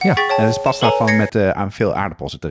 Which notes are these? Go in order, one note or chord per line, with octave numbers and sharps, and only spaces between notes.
F#5
G#4 G5 C#6 A6 B6
C#5 G5 A5
E7
A4 B4 C#5 G#5 A#5
G#6 A#6 C7 C#7